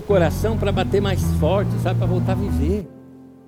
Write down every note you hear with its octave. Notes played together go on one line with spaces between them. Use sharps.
F#1 E3
F#3
F#1
G#3
F#1 G#3
B2 A#3
G#3
F#1
F#3
E2
E3
A#2 E3
F#3
A#1
G#3
A#2
A#3
E1 A#3
A#3
E1 B3
D#2 B3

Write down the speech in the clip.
coração para bater mais forte, sabe? Para voltar a viver.